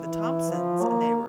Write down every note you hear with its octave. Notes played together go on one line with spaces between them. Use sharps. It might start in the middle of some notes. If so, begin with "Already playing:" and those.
Already playing: E3
F3
A#3